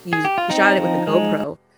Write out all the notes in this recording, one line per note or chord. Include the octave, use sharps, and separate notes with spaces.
G#4
G4
F4
C4 D#4
F3
G#3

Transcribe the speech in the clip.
He's he shot it with a GoPro,